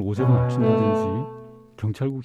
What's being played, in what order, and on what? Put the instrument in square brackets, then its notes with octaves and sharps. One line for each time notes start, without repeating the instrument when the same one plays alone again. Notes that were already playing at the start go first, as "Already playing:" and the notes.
[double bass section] B2 [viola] C#4
[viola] A3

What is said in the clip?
5세로 낮춘다든지 경찰국